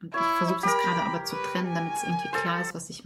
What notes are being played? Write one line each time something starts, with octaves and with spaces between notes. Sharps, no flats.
E4 C#5
G4 A#4 B5
B4
G#5
A4 C5